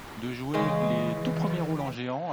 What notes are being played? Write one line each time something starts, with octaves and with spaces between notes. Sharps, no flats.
C#3 E3 G#3